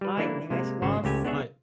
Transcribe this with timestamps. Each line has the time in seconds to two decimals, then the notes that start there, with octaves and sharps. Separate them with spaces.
0.01 G3 B4
0.17 E3 A#3 D4 E4 A4
0.50 C3 G#3 A#3
0.82 G#1 C#3 C5 C#5
1.04 C#2 A3 G4 G#5
1.24 B3 D4 G#4 C#5 E5 F#5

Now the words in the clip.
はいお願いしますはい。